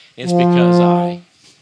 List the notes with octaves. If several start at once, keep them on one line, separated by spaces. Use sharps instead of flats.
F3